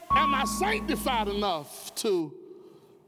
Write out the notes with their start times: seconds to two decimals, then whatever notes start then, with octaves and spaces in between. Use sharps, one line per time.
0.10 A1 A#2 G#3 C#6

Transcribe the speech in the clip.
am I sanctified enough to